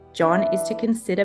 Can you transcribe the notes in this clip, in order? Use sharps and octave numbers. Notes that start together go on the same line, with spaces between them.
E3 D4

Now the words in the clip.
John is to consider